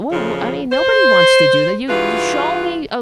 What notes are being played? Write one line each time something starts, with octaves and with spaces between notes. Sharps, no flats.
F2 A#2 C#3 F3
C5
G2 E3 F4 F#4 G#4 B4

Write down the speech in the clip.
What, I mean, nobody wants to do that. You, you show me a